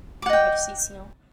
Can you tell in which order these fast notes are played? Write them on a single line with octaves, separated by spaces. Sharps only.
D6 F#5 D#5 G5